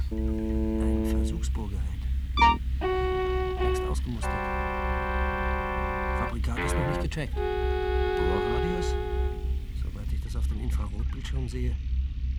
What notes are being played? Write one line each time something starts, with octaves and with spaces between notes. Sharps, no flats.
A2
E1 A#5 D6
F#4
F#4
G3 F#4 C5 G5 A5 G6
F2
F#4 G#4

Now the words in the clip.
Ein Versuchsbohrgerät. Längst ausgemustert. Fabrikat ist noch nicht gecheckt. Bohrradius? Soweit ich das auf dem Infrarotbildschirm sehe,